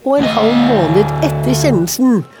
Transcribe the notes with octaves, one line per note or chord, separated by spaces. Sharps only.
D2 D#5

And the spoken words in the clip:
og en halv måned etter kjennelsen,